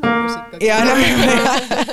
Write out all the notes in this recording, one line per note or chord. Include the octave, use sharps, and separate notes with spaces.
A#3
A#3
C4
A#3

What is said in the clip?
noorus ikkagi. ja noh,